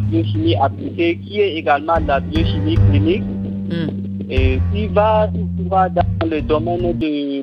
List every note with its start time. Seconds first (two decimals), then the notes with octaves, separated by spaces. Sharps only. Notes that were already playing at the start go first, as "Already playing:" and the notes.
Already playing: G#2
0.35 G2
1.96 F2
2.35 G2
2.76 G2
4.37 F2
5.99 G2
6.39 A#2
6.79 A#2